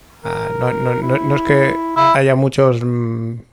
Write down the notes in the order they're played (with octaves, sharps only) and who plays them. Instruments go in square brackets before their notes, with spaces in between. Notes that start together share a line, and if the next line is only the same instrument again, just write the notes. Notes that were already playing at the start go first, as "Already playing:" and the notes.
[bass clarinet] A#4
E4
[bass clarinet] C#3 [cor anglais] E4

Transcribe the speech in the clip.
Uh, no, no, no, no, es que haya muchos mmm,